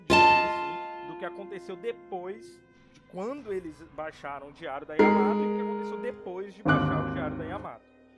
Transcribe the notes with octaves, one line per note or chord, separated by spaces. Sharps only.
F4 D#5 A5
G#3 A#4 C7
G#1 D#2 D3 C4 D6 F#6